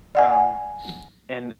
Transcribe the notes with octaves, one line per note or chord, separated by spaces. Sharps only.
D5 F#5 G#5